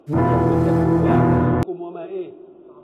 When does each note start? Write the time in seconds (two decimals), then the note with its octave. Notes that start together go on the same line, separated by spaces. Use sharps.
0.07 D3
0.13 F1 E2 B2 E3 B3 F4
1.05 F1 E2 B2 B3 F4